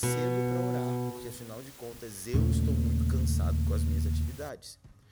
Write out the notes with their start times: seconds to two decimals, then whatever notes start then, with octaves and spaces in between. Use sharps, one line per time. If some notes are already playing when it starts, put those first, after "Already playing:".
0.03 B2
2.34 D#2 A#2 C#3 A3